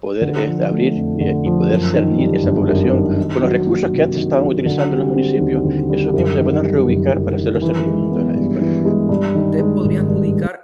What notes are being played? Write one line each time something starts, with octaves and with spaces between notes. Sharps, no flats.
D3
F3
A3
F2
D3
F3
F#2
D#3
G3
G1
F#2
D#3
D#3
F#3
A#3
C3
D#3
F#3
D3
G3
C4
D#2
D3
G3
F#2
D#3
G3
F#1
F#2
D#3
E3
G#3
B3
G2
E3
G#3
G2
D#3
G#3
G#1
G2